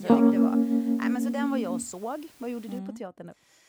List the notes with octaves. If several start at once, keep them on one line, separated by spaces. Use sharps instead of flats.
A#3 C#4